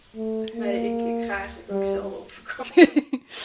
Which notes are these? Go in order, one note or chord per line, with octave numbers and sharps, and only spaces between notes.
A3
A#3
G3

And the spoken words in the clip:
Nee, ik, ik ga eigenlijk ook zelden op vakantie.